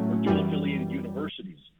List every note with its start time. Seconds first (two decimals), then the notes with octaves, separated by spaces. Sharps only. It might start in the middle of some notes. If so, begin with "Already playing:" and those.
Already playing: A2 F#3 A3 C#4
0.26 F#2 E3 G3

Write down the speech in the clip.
or dual affiliated universities.